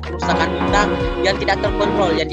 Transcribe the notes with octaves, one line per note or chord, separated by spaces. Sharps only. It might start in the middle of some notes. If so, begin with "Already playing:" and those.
F2
F#2 C#4 F4 B4
F#2
F2
G#3 D#4 F#4 A#4
A#1 A#2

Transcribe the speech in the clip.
kerusakan hutan yang tidak terkontrol yang